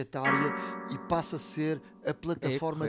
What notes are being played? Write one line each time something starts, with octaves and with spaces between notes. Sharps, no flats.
F#3 G3 A3 A#3 C#4 C#5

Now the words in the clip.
etária e passe a ser a plataforma